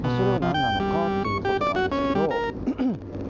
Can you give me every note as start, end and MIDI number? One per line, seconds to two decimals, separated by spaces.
0.04 0.37 47
0.42 0.52 53
0.54 0.79 79
0.80 1.23 55
1.25 1.38 85
1.45 1.57 67
1.61 1.72 74
1.76 1.86 66
1.92 2.13 61
2.15 2.25 55
2.31 2.50 70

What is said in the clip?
まあ、それを何なのかっていうことなんですけど